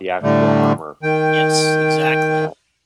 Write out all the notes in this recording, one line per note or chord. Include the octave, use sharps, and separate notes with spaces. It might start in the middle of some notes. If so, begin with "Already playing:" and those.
A2 D3 G3 A3
D#3 G5